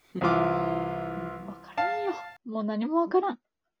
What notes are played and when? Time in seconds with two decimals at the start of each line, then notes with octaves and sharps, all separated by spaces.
0.21 C2 E3 F4 D6
1.78 F5 A5